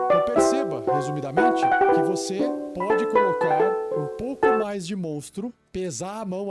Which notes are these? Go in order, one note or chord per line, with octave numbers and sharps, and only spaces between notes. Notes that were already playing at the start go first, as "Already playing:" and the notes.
Already playing: F#4 B4
D5
E4 G4 C5 E5
F#4 C5
E4 F#4 B4 F#5
G5
F#5
G4 G5
E4 B4
D4 F#4 C5
B5
D4 A4 C5 A5
B4 B5
F#4 B4 A5
G5
A4 A5
F#4 A4 C5
F#4 A4 C5 A5